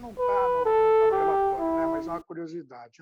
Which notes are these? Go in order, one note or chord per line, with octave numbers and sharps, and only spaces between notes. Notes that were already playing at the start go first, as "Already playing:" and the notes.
B4
A4
G4
E4